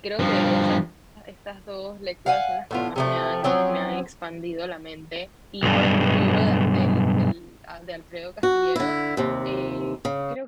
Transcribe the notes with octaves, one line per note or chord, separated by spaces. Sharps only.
G2 F3
F5 F#5 G#5
A2 B3 F4
C3 F3 A3
F3 F#3 C4 C#4
B1 G2
F#4
D3 E4
D#2 C3
C#3